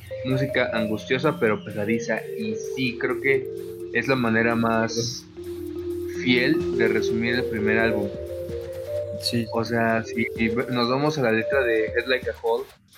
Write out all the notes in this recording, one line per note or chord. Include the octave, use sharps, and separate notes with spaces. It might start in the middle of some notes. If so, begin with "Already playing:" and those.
Already playing: F2 A2
C5
F2 D5
D#5
F3 D5
F3
D3
C5
D3 A#4
A4
G3 G4
A4
D#2 G4
F4
A2 F4
G4
F3 A4
A4
D#2 F4
D#4
D#2 F4
D#4
D2
F3
F2 F4
D#4
F2 F4
F3 F4
F4
F3 F4
G4
F2 G4
C5
F2
A#4
A4
G4
D3 F4
D5
C5
F2 D5
C5
G2 A#4
C5
G2 D5
D5
C3 C5
D5
F2 D#4
F4
D#2 G4
A4
G3 A#4
D5
F3 D5
A#4
G2 C5
D5
D2 D5
C5
D2